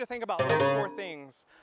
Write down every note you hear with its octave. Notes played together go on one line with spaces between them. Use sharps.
C3
D#3
C#3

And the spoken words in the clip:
to think about those four things